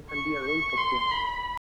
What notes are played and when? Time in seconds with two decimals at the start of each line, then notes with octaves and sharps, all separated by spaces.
0.10 C#6
0.44 C#6
0.77 C6
1.12 B5